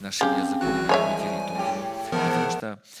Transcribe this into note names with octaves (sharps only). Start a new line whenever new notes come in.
C#3 C4 G4
G#1 E2 F#4 F#6
F3 G3 G#3 C#5 E5 G#5
A2 G4
G#2 E3 F3 B3 A#4 F#5 A5